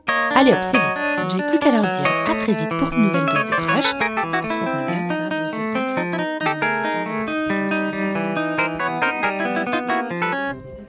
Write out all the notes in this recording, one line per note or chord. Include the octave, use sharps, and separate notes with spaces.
A#3 C#5 D#5
D4
F#3
F#3 C#5 D#5
D4
F#3
D4
D4
F#3
E3 C#5 D#5
A3
A3
E3
E3
C#4
E5
A3 C#5 D#5
C5 D5
E3
B4 C#5
C#4
A4 B4
A3 G#4 A#4
G4 A4
E3
E4 F#4
A3
E4
C4
F3
D#4
D#4
A3
C4
F3 D#4
E4
D#4
D#4
G4 A4
A3 G#4 A#4
D#4
A3
D#4
G3
D#4
G3
E3
D#4
E3 A#4 C5
B3 B4 C#5
D#4 A#4 C5
G3 G#4 A#4
E4
B3
E4
B3
D#4 F4
A#3 E4 F#4
F3
A4 B4
C#4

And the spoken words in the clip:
Allez hop, c'est bon. J'ai plus qu'à leur dire à très vite pour une nouvelle dose de crush. C'est pas trop ringard ça, dose de crush? Non mais en même temps, avec le ton de ce mag, euh, sinon j'ai des doutes, euh, je sais